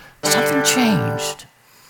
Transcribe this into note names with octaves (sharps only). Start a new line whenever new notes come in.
D3 G3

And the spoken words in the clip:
something changed.